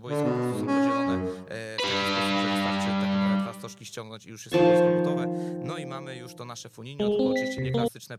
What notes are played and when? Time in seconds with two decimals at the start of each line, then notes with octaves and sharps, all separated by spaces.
0.09 D3
0.24 B2
0.53 G#2
0.67 C#4
0.89 C#4
1.08 F#2
1.80 G3 B4
4.52 D#3 F3 A5 C#6
7.00 G#3
7.19 C4
7.36 B6
7.58 C3
7.74 A#3